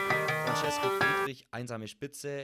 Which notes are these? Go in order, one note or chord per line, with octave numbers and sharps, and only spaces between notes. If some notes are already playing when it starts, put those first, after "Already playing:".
Already playing: G3 B6
D#3 B6
D#3
D4
D4
G3
G3 G#6